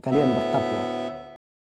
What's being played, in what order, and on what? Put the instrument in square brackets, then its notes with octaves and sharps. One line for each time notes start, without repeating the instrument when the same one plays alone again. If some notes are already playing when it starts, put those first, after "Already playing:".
[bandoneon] D2 A2 B3 E5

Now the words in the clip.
kalian bertakwa.